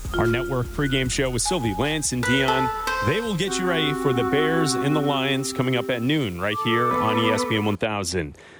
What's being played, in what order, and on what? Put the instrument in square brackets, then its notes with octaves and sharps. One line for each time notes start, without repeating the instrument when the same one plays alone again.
[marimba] F4
F#6
G#5
[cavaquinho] B4
A4
C5
[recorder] C4 [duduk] F#4 [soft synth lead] G4
[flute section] A4 D6
[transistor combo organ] B3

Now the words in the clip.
Our network pregame show with Sylvie, Lance, and Dion. They will get you ready for the Bears and the Lions coming up at noon right here on ESPN 1000.